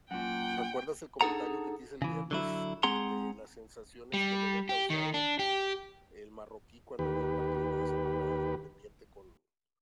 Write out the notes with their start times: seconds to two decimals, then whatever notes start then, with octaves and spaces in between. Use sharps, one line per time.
0.11 F#2 A#2 F#5 G5
1.21 D4 D#4 G#4 A4 F#5 A#5
2.02 C#3 E3
2.31 D3 F#3 E4
2.83 G#3 C4 G#4 F#5 A#5 C6
4.14 G3
4.69 G4
4.90 D#3
5.14 D4
5.39 G4
6.99 D#2 G4 B4